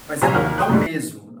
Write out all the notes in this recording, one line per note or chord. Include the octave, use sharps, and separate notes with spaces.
A#1 C3 G4 C5 G#5 A#5
D#2 A#4 F6
G5 C6 D#6 F#6
F#2 A2 D3 G3 G#3